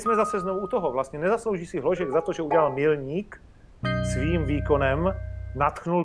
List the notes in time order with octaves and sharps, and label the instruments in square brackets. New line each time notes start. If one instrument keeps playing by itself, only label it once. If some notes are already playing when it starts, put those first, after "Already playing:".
[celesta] D#6
[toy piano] G#4 C5
G#5
G#4 D5 F5 G#5 A5
[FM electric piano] B1 F#2 D#5 G6 C7